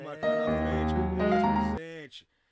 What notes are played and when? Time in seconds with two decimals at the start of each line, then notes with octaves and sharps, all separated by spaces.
0.23 A#3 D#5
0.47 D#2
0.71 D#2
0.96 F#3
1.19 G#3 D#5
1.32 F5
1.44 D#2 A#5
1.56 A#5